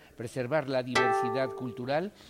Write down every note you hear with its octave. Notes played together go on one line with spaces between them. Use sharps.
G4 A4 E5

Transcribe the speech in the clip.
preservar la diversidad cultural